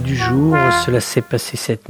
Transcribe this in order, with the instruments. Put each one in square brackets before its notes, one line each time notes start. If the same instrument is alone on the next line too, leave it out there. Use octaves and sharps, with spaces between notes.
[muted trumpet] F#4
F4